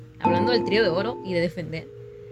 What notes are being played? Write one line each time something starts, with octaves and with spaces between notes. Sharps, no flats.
A#3 C4 F4 A5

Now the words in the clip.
hablando del trío de oro y de defender,